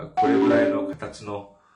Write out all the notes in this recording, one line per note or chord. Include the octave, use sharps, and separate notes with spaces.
F#5
C#4
G4
D4
D5